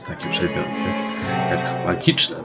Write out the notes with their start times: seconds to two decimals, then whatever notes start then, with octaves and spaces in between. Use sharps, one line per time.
0.18 E3 G#3 C#4 G#4
0.69 A3 C#4 G#4 C5
1.20 C3 F#3 A3 C4 F#4